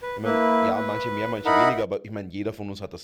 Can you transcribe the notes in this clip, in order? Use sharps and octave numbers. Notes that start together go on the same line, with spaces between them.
B4
A#3 E4 B4
B4
D#4 E4 A#4 F#5 B5